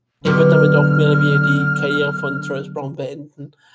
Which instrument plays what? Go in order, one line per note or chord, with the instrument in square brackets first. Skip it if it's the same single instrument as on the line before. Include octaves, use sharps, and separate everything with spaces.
[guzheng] G#2 B2 G4 [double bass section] D3 [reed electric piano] F#3 [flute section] F6